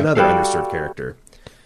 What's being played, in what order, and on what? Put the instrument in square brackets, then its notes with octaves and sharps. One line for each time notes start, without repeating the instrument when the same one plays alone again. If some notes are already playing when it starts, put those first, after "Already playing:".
[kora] G3 F#4 A4 F5